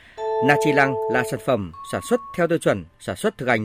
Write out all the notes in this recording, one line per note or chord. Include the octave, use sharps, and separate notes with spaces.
A4 E5 A5
C#6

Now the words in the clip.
Na Chi Lăng là sản phẩm sản xuất theo tiêu chuẩn sản xuất thực hành